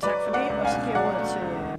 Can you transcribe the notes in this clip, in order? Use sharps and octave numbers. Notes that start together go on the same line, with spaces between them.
F#3 B4 D5
A3
D5 F#5
C#2
F5 G#5
B2
F#3 D5 F#5
A3
C#2